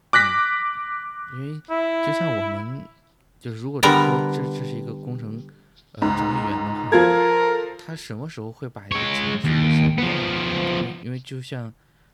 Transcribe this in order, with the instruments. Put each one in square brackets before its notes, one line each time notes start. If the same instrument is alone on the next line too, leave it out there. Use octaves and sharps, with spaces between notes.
[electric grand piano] D6 F#6 A#6 B6
[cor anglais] E4
[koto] D3 G3 B3 A#4 A#5
[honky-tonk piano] C#2 G#2
[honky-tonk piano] F3 F4 G#6 [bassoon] A4 [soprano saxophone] A#4
[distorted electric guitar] G#3 C#5
D#2
F3 B3